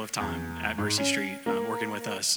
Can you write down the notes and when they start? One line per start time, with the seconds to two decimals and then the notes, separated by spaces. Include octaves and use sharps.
0.20 E2
0.78 G#2
0.98 C#4
1.46 A#3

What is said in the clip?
of time at Mercy Street uh, working with us.